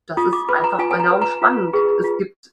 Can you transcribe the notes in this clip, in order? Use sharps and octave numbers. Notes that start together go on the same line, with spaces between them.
F4 D#6
D6
B4 B5
A#5
F4 G#5
G#5
A#5
B4
A#5
F4
G#4 B4
F4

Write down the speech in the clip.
das ist einfach enorm spannend. Es gibt